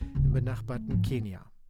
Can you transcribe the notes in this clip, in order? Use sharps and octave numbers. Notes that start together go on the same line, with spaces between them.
C#4
D1 C#3
A2
A3
G#2 F3
B3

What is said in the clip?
im benachbarten Kenia.